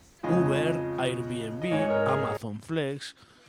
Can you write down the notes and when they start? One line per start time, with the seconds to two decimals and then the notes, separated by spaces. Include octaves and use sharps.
0.23 F2 C#3 F3 G#3 D#5
1.62 D#5
1.71 G#2 G#3 C#5
1.90 A#4
2.09 G#4